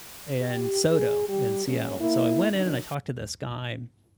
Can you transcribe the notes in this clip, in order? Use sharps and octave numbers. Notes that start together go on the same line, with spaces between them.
G4
G#4
G3 G4
F#2 G#3 A#3 C#4
A#3 E4
F#2 B2 D#3 F#3 D4 D#4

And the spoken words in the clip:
in SoDo in Seattle. And so I went in and I talked to this guy.